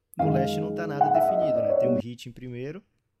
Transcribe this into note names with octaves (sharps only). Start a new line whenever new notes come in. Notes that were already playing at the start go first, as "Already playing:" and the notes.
F#2 D#3 G#3 F5
F#5
E5
D#5
D#5
D5
C#5
B2 G3 A#3